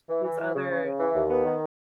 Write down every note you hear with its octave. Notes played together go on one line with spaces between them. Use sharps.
E3
E3
E3
C#3
C#3
C#3
E3
D#2
B3
D#3